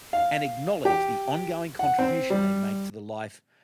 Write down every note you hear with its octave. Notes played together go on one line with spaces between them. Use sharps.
F5
G4
F#5
C4
G3